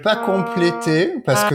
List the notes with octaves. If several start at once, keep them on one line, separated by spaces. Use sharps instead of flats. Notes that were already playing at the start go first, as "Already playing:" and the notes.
A#3
G#3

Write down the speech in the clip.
pas compléter parce que